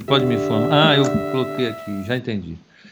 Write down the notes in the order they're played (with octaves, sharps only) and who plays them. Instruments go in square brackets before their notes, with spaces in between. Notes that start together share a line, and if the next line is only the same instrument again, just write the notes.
[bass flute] D3 [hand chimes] G4 [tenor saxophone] E5